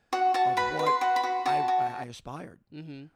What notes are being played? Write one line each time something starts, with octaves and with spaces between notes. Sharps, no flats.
F#4 F#5
F#4 A5
B4 B5
B4
C6
F#4
B5
F#4
F#4 A5
F#4